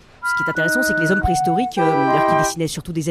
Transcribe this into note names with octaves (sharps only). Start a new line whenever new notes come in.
B5 F6
D#4 F#6
F#5
E4 G4 B4 G5
D#5 C6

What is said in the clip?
Ce qui est intéressant, c'est que les hommes préhistoriques, euh, d'ailleurs qui dessinaient surtout des